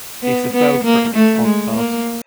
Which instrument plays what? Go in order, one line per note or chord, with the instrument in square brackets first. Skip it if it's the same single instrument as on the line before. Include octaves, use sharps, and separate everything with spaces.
[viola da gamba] B3
B3
A#3
A3
G#3
A#3